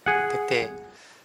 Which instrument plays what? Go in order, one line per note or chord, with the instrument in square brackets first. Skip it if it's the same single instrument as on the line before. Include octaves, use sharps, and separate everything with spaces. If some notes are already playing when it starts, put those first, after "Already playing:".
[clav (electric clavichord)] G#4 F#5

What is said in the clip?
てて